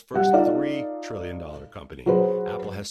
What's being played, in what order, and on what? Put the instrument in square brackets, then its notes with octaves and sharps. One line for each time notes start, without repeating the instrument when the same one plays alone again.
[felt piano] G3 F#5
D#4 F4 A4 D5 D#5 F5
F#3 F#4 G#4 B4 C5